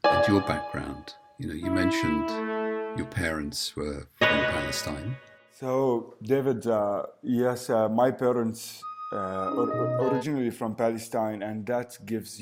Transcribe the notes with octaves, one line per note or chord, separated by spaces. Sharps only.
D5 G#5
E4
A3
B4 C#5 D#5
D#6
C#4 D#4 G#4
B2 D#5
G#4 B4 A5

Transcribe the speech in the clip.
and your background. You know, you mentioned your parents were from Palestine. So, David, uh, yes, uh, my parents uh, are originally from Palestine, and that gives